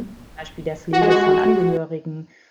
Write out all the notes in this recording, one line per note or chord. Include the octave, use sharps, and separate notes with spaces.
F#4
G#3
F#4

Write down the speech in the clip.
zum Beispiel der Pflege von Angehörigen